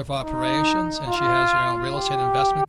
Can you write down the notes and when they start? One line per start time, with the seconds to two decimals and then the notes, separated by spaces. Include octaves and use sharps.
0.24 D#4
1.07 F4
1.92 G4